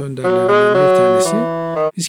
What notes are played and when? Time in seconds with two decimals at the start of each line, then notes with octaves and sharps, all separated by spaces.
0.24 F#3
0.48 G#3
0.74 F#3
1.25 E3
1.76 D#3